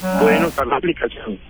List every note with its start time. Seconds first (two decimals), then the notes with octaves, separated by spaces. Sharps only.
0.03 F#3
0.07 G3
0.11 C#4
0.16 A3
0.20 A#3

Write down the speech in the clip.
pueden usar la aplicación.